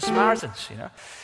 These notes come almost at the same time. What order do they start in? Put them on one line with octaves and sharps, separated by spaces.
G4 A3 F#4 A#4